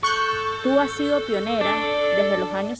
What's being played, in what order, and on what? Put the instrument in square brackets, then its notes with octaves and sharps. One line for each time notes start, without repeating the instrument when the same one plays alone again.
[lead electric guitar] A4 [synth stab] C#6 F#6 G6
[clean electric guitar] D4 [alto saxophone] D5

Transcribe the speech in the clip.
Tú has sido pionera desde los años